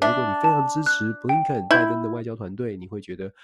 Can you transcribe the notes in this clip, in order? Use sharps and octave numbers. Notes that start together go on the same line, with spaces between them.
D4 E5
A5
F#6
G5
E4 G6